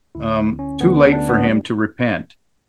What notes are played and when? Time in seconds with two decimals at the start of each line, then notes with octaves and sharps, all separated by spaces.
0.15 D2 D3 E4
0.59 C#4
0.80 D2 D3 B3
0.97 D4
1.13 D4
1.29 B3
1.45 G3